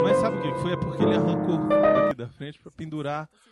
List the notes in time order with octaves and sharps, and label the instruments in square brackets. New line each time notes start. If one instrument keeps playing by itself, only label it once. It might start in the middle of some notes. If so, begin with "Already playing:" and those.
Already playing: [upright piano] F#1 C#3 F3 B4
C5
G#1 G#2 F3 A3
D5
D#5
D5